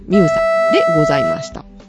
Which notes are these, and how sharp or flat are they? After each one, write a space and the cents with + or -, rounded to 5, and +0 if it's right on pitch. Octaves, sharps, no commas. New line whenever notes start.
E5 -5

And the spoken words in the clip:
ミュウさんでございました。